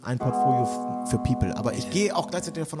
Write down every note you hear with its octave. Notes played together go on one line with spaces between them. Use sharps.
B2 G#3 F#4